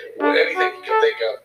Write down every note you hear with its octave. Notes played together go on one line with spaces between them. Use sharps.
D4
F#4
A4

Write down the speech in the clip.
anything you can think of.